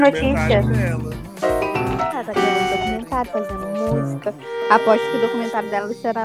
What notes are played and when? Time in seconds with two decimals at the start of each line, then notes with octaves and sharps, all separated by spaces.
0.19 D2 B2
1.42 D#4 F#4 A#4 C5 D#5 E5
1.61 D#4 G4 B5 D#7
1.75 D#1 C3 F#4 A5 D7 E7
1.99 E5 F#5 A#5 E6
2.36 F#3 G4 F#5
3.33 D5
3.91 C#3
4.44 G4 A#4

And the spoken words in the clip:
notícia. dela. Ela tá gravando documentário, fazendo música. Aposto que o documentário dela será